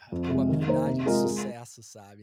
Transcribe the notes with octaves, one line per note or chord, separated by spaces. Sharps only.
F2
C3 G#3
D#3
A#3 D#4 C5
C3
G#3 F4 A#4 D#5
G#3